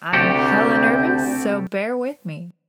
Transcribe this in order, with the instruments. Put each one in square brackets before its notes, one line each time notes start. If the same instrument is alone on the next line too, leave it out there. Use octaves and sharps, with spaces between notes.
[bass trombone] D2 [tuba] C3 [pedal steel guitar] F#4 G4 A4 [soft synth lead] G6